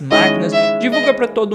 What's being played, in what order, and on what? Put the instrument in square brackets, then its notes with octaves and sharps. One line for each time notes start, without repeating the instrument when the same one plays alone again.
[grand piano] D#3 G#3 C#4 E4 [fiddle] D#5
[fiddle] E5
D#5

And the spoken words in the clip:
máquinas. Divulga para todo